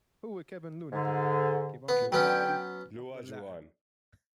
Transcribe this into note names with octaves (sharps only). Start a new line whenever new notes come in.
G#2 D3
B3
F#3 B3 C#4 G5